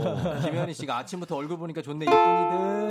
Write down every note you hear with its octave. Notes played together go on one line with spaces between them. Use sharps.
F4 A4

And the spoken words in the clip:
김현희 씨가 아침부터 얼굴 보니까 좋네, 이쁜이들.